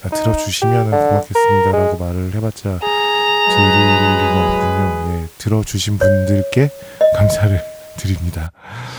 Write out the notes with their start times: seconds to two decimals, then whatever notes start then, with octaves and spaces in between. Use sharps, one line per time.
0.12 D#4
0.61 G4
0.92 D3
1.35 A#4
1.73 G#3
2.83 G#4 A#5
3.47 F#3 G#3 B4
6.01 C#5
7.01 D#5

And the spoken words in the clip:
아, 들어주시면은 고맙겠습니다라고 말을 해봤자 들릴 리가 없군요. 예, 들어주신 분들께 감사를 드립니다.